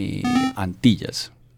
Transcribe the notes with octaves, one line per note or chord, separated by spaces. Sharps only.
B3
C4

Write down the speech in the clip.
Antillas,